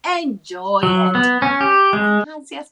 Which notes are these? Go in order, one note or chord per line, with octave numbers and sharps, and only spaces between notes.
F#3
B3
C#4
G4
G#3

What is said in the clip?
Enjoy it. Gracias,